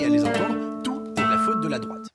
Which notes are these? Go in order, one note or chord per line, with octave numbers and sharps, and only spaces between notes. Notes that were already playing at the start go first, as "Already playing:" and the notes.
Already playing: D4
A#3
A3
A3